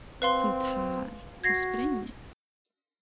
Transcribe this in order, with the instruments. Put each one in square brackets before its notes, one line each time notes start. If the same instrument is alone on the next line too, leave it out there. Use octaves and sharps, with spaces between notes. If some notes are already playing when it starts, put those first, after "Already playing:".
[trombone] C4 [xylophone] B4 F5 C6
[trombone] F#4 [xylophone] G#6 A#6 C7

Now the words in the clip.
som tär och spränger?